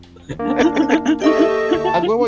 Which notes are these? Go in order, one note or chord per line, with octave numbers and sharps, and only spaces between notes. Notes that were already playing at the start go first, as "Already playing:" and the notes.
A#3 D4
G4 A4 D#5 E5 C#6
A5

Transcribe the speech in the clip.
A huevo